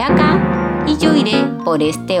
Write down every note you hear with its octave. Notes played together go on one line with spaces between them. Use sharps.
D#2 C#3 F3 F#3 G#3 B3
E3 F3 G3 A#3
B3 C#4 F#4
A#3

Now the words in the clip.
acá y yo iré por este